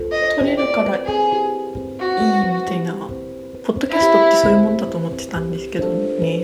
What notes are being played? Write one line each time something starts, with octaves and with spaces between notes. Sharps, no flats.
D#5
D5
G#4
F#4
E4